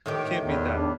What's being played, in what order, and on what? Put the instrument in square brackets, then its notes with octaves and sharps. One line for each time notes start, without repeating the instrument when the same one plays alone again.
[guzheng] A2 D#3 G4
[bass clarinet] E2
D4